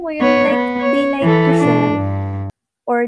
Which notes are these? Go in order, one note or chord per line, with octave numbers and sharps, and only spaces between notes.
B3 C#5
B3
C#5
E3 A4
B2 D4
G2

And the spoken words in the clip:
mo yun, like, they like to show, or